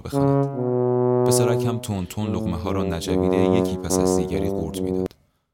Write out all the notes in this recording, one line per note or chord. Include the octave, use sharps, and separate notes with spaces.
C#3
B2
A2
G2
F#2
F#2
G2
F#2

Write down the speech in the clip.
بخواند. پسرک هم تون تون لغمه ها را نجویده یکی پس از دیگری قورت می‌داد.